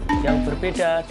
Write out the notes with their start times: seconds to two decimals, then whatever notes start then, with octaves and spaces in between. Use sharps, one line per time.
0.09 D4 A5
0.28 B3 D#5